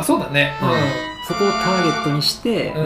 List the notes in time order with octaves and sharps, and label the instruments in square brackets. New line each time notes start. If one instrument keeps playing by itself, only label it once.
[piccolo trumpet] A4
[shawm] D#4 [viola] B5
[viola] A3 F#4 [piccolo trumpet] F5 [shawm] D6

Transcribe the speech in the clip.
あそうだね。ううん。んそこをターゲットにしてうん。